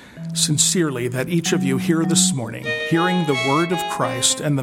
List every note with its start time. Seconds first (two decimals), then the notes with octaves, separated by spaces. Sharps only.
0.17 E3
1.46 F#3
2.04 F#3
2.63 A#4 D#5
2.94 G#4
3.31 E5 C#6
3.71 G#4
4.03 C4